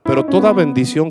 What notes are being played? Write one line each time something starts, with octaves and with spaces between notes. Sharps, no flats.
E4
D#4
C#4
B3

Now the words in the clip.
pero toda bendición